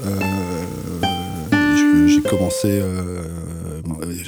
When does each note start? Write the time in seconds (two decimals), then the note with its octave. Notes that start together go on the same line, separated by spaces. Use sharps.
0.21 A5
1.03 G5
1.52 D4
2.25 C5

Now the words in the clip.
Euh, j'ai commencé, euh,